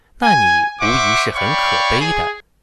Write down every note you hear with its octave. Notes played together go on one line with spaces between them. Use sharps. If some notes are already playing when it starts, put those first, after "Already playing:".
G#5
C5 E5 F#5 C#6 D6
C#5 D5 F5 G5 B5 C#6
G#4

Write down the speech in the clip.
那你无疑是很可悲的。